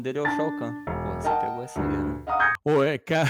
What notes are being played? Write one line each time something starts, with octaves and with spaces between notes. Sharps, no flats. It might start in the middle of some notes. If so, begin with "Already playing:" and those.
D4 A5 A6
E1
A#4 D#5 F#5 G5 A5
D2 G2 D4
D#5 F5 F#5 A#5 D#6
D#6 G6 G#6 A#6 C#7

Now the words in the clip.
dele é o Shao Kahn. Porra, você pegou essa aí, né? Ô, é,